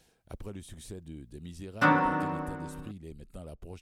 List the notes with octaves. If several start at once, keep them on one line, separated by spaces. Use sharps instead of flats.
D#3 F#3 B3 C4 D4